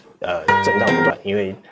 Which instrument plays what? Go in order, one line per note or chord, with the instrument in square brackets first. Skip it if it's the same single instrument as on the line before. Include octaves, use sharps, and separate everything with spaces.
[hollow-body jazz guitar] G2 [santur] A#4
[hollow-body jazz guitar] E2 C4